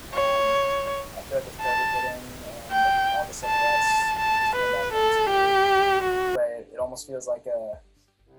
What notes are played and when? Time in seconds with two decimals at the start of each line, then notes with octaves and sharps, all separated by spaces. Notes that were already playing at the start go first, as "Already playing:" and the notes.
0.14 C#5
1.61 A5
2.71 G5
3.45 A5
4.19 A5
4.56 B4
4.93 A4
5.30 G4
6.03 F#4